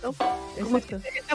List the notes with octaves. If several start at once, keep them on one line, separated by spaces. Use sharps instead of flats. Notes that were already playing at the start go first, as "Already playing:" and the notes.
G3 E4 F#5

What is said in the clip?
todo. Como que esta